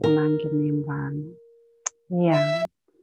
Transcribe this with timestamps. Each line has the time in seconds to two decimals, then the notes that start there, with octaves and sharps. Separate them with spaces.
0.04 A#4
2.31 E5